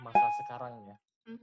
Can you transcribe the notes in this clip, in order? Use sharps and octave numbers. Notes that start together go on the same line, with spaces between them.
G#5